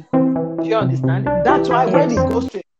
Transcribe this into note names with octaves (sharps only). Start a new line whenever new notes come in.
E3 C4
E3
E3
C3
C3
C2 D4
E3 G4
E3 E4
E3 D4
F2 C4